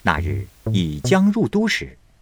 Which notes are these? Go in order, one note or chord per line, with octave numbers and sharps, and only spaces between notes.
F2
G2
A2
B2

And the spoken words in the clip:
那日已将入都时。